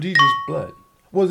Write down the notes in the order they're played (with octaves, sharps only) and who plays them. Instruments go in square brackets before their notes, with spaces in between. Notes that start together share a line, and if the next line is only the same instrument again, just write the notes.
[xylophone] C#6 A#6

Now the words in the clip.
Jesus' blood was